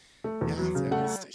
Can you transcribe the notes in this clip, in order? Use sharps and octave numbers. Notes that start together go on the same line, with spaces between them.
A3
E2
F#3
C#3
A3 F#5